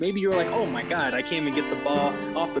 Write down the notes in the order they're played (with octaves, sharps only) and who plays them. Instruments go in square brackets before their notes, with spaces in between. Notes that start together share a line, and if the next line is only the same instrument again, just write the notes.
[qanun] D6
[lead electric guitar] E2 C3 [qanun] E4 F4 A4 [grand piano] A#6
[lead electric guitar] D4
[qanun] C3 A#3 [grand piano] B5
[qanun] D#3 C5 D5 [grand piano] G3 G#3 D#6